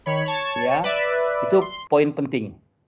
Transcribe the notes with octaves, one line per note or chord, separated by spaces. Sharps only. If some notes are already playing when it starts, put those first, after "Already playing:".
D#3 C#5 B5
C#5 A5 C#6
B4 D5 E5
C6